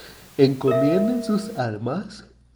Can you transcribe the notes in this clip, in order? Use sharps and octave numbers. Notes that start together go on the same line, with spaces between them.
A#4 E5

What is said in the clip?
encomienden sus almas